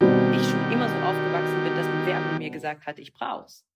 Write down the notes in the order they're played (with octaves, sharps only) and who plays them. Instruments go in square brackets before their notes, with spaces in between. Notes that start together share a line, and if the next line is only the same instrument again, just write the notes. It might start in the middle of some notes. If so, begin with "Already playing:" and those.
[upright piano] B2 G3 C4 [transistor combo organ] D#3 G4